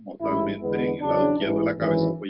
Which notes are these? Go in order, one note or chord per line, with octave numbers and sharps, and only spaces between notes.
A1 G#2 G#3 E4
E2 D3 G#3 B3
E2 C#3 F#3 D4
A1 G#2 E3
G#1 F#2 E3